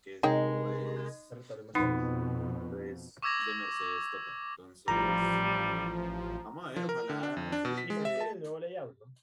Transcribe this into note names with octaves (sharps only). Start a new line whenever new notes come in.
C3 G#3 D#4 A#4 C#5 G5
F2 B2 B3 D#4
C#6 D6 E6 G#6 A#6 F7
A1 F3 G3 A#5
F3
A#4
D3
D4
F2
D4
B2
B6
G#3
E5
A5